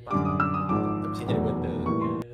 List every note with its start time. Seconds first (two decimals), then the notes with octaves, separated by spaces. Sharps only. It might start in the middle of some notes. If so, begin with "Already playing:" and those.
0.10 F#2 D3 G3 D6
0.25 D#6
0.40 E6
0.54 D#6
0.69 G#1 G#2 F3 D6
1.28 F1 E2 B2 F#3 A3
1.86 A2 E3 G3 A#3 C#6
2.01 C6